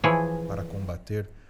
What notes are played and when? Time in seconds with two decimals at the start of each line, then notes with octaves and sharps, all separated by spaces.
0.04 E3 F3 E4 G#4 C#5